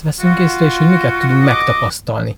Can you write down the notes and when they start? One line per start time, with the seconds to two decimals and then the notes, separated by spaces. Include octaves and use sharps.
0.20 F4 F#4
1.42 D#5 D6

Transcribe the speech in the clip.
veszünk észre, és hogy miket tudunk megtapasztalni.